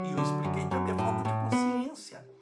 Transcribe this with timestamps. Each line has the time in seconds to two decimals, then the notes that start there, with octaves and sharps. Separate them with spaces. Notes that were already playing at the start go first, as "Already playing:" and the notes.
Already playing: F#3
0.17 D3
0.45 F#2
0.71 F#2
0.98 A2
1.25 A2
1.52 B3